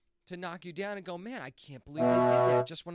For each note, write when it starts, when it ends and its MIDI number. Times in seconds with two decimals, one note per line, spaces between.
1.98 2.60 47
1.98 2.61 76